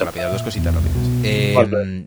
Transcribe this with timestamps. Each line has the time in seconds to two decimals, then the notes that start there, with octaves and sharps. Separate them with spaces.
0.18 E5
0.32 A#2
0.58 E2
0.79 C2
0.95 B2
1.30 C3